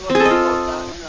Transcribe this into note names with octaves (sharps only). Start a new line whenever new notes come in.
C4
G#4
A4
D#5
F4